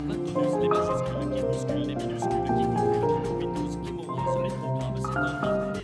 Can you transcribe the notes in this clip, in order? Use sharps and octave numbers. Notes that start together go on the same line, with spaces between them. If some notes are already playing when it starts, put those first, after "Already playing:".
Already playing: D3
F3
D3 C5 C6
G#4 G#5
F3
D#5 D#6
C3 C5 C6
G3 D4 D5
C5
C3 A#4
G3 D4 D5
A#2 F4 F5
F3 G4 G5
A#2 G4 G5
F3 G#4 G#5
D3 A#4 A#5
F3
D3
F3
C3 C6
A#5
C5 C6
G3
C3
G3
D#6
D3 F5 F6
G3 D#5 D#6